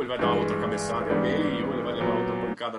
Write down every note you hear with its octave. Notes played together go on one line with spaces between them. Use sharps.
G2 E3 G#3
G#2 E3 G3 B3 D4
A#2 F#3 B3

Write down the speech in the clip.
ele vai dar outra cabeçada em alguém, ou ele vai levar outra pancada